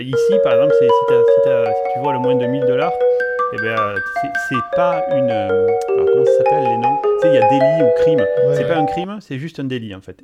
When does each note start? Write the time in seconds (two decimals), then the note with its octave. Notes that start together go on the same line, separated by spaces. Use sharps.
0.13 A#4
0.32 C#5
0.51 C#5
0.70 A#4
0.89 B5
1.08 A#4
1.28 C#5
1.47 C#5
1.66 F#5
1.85 F#5
2.04 A5
2.24 B4
2.43 D5
2.62 B4
2.82 F#5
3.01 B4
3.20 G6
3.39 D6
3.58 G6
3.77 D6
3.96 G6
4.16 F5
4.35 G6
4.54 D6
4.73 C#5
4.93 F#5
5.11 C#5
5.30 F#5
5.49 A#4
5.68 F#5
5.88 G4
6.07 A#4
6.27 C5
6.46 G#5
6.65 G#5
6.84 G#5
7.04 G#4
7.22 C5
7.42 G#5
7.61 E5
7.80 B4
7.99 B4
8.18 D5
8.37 B4
8.56 D5
8.76 G5